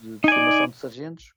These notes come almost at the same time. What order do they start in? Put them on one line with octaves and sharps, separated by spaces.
D#4 G#5 D5